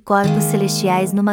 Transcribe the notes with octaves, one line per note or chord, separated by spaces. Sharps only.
D#3 G#3 A#3